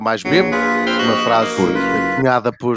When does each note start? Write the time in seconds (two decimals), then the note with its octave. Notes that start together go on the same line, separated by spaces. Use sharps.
0.25 A#1 F#3
0.52 F4 G#4 B4
0.86 C4 F4 F6
0.99 F#4 D#5
1.42 A#3
1.75 F#1 F4 B4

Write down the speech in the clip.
mais bebo, uma frase Pois. eh, cunhada por.